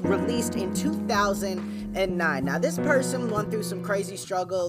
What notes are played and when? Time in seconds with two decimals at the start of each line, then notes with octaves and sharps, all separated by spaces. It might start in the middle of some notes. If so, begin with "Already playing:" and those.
0.04 F#2 F3 B3 C#4 D#4
0.21 C#4
0.38 A#3
0.55 A#3
0.66 G#3
0.76 F#3
0.86 G#3
2.09 F#3
2.43 F3
2.77 B2 F#3 B3
3.37 D#3
3.46 F3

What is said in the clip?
released in 2009. Now, this person went through some crazy struggle.